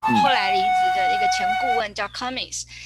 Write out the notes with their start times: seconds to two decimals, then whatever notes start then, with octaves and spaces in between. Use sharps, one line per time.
0.03 A5
0.14 G#5
0.26 F#5